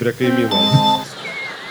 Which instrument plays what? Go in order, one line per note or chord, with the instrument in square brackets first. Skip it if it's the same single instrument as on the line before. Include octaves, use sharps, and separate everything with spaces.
[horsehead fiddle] C4 G5
[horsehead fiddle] G#3 C4 [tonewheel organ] A5